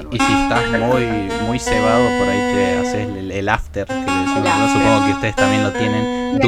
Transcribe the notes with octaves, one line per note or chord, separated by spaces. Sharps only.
C#4
A#3
A#3
A#3
B3
C4
C#4
C#4
C#4
C4
B3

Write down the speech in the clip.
al y si estás muy muy cebado, por ahí te haces el, el after que le decimos El nosotros. Supongo que ustedes también lo tienen. Acá